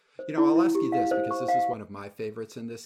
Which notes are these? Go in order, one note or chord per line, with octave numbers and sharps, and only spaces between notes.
C5
E4
E4
G4
F5
C5
C#6
F5